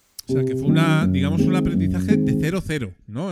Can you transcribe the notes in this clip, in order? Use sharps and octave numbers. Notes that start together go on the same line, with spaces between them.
C3
D#3 F#3 C#4
F#2
D#3 G#3 C4
F#2
D#3 G#3 C4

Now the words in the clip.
O sea, que fue una, digamos, un aprendizaje de cero cero, ¿no?